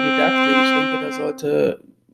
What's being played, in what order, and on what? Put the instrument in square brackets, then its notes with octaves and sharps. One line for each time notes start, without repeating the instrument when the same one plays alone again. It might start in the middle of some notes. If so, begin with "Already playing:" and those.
Already playing: [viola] C4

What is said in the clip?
Didaktik. Ich denke, da sollte